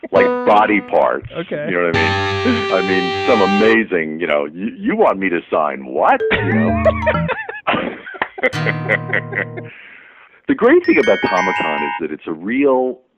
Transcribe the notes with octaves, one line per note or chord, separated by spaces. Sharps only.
B3
G4 A5
A4
A2
A3
E2
C#6
A#5
E3
A#2 D#3 B3
A#6
F#6 G#6 C#7 G7
G#5 A#5 G6
G#5 B5 A#6 C7 C#7
G#5 E7 F7
A#5